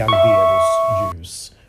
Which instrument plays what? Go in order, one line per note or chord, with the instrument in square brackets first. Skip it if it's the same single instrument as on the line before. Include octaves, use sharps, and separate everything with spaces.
[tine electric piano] E5 C#6